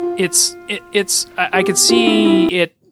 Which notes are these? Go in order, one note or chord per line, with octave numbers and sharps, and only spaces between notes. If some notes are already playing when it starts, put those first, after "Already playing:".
Already playing: F4
G4
F4
E4
E4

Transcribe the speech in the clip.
it's it, it's I, I could see it